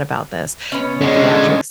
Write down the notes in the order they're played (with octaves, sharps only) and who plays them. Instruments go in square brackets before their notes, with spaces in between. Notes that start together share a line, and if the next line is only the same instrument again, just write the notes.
[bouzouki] B3 C#4
[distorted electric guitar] D3 G#3